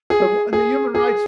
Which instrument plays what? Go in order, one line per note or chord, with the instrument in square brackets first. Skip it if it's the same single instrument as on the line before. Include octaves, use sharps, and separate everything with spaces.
[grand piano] G#4
G#4
G#4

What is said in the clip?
But in the human rights